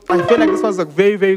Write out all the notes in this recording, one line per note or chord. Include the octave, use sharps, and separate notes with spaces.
F4
C5
D#5
D#4
F#4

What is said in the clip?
I feel like this was a very very